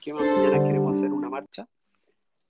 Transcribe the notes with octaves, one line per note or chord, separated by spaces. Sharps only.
D4 A4 C5
G3
D3
G3
D4